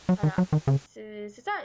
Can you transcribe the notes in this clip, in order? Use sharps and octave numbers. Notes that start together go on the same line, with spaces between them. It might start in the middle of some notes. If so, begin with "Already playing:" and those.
F#3
D#3
F#3
D#3
C#3